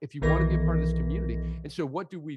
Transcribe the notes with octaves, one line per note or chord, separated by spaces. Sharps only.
B1 D#3 E3 A#4 A#6